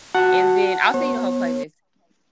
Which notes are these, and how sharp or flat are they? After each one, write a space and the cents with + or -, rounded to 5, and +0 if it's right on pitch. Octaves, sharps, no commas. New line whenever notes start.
F#4 +0 F#5 +0 A5 +15
B3 +0 C#5 -45